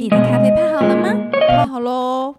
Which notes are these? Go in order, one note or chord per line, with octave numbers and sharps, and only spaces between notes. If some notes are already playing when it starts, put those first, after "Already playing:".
B2 G#3 D#5
A#2 G#3
C#5
D#5
B2 F5